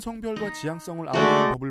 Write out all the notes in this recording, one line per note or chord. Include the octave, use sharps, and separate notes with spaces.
D#4
G#3 A3 F#4 D5